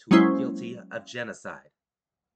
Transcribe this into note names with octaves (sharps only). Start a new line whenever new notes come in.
F#3 G#3 A#3 C#4 E4 C5